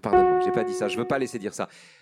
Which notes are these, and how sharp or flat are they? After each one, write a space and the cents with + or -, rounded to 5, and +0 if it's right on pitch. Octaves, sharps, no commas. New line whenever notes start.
F#4 -25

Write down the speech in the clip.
Pardonne-moi, j'ai pas dit ça. Je veux pas laisser dire ça.